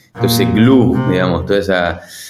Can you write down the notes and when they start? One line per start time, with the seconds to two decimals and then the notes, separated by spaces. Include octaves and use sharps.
0.15 A#2
0.93 C3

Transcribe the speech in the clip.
todo ese glue, digamos, toda esa,